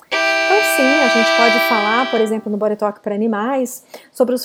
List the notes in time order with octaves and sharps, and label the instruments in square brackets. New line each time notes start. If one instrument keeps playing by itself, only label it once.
[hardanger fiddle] E4 G4